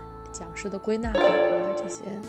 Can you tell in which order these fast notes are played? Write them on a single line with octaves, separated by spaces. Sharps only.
C#5 F4 G5 D5 A4